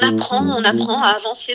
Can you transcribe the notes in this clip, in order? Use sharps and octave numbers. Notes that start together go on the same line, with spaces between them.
A#2
A2
G#3
F#2
A3
A#2
A#3